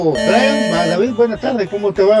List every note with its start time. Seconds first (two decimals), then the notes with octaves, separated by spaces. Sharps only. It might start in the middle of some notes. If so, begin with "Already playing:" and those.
0.15 A3 D5 D#5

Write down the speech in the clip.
Brian? David, buenas tardes, ¿cómo te va?